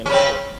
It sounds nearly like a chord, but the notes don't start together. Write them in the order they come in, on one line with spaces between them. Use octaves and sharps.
C#4 C#3 C4